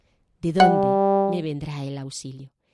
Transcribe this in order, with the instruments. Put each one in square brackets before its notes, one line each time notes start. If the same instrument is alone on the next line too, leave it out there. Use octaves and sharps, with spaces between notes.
[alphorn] G3 [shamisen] F#5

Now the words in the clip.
¿De dónde me vendrá el auxilio?